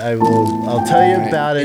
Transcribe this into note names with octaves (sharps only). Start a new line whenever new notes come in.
A2 E3 B3 A5
G5
F#5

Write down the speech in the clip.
I will. I'll tell you right. about it.